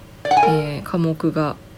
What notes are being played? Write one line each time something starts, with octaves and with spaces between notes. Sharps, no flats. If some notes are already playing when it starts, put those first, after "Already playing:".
D5
F#5
G#5
A#4